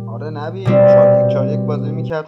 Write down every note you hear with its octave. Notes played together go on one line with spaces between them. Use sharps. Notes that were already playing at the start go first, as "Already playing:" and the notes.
Already playing: A#2 G3
B2 G3 C4